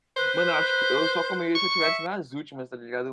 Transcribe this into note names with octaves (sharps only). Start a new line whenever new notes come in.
B4 C5
C#6
E5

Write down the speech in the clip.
Mano, eu acho que eu só comeria se eu tivesse nas últimas, tá ligado?